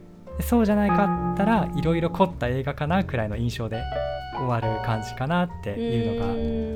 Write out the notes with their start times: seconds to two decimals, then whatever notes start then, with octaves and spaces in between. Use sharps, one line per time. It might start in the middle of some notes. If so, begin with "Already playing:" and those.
0.89 F3 G#5 D#6
3.74 F#5
3.92 D5 E5
4.32 F4 G5 B5
4.62 C#5 F#5 A#5